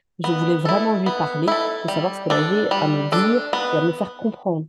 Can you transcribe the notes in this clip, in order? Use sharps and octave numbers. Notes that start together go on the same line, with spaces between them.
B3
E4 A4
B3
E4 A4
G3
D4 A4
G3
D4 A4
B3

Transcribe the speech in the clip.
je voulais vraiment lui parler et savoir ce qu'elle avait à me dire et à me faire comprendre.